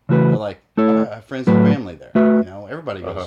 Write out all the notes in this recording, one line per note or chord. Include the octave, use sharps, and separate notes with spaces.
C#3 E3 A3 F#4 B4
A3 E4 A4 C#5
A2 F#3 A3 F#4 B4
A3 F#4 B4 E5